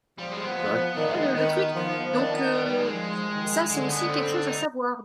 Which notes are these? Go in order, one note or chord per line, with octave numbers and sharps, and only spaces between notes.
F3 G3
G#3
B3
F3
D#3 D4
B3
G#3
B3
D#3 B3
F3
D#3 D4
B3
G3
G3
G#3
F3
D#3
D3 G#3
B3
C4
C4
D4
D#4